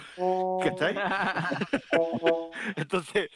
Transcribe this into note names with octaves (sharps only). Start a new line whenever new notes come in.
F#3
E3
E3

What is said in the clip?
¿Cachai? Entonces.